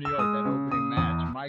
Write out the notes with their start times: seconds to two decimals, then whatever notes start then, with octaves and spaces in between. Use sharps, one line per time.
0.05 E6
0.18 G#3 D#6
0.45 C#3
0.71 C#3 D#6
0.97 E2 D#6